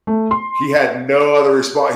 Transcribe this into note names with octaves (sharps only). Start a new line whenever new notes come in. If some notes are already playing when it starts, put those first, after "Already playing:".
A3
C6